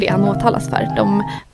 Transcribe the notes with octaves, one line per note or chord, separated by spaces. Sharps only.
C3 D#3 E5
F5
C3 D#3 G5
G#5
A5
A#5